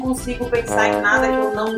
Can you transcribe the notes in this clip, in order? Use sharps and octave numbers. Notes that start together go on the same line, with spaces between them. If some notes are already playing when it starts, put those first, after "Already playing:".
G#2
C4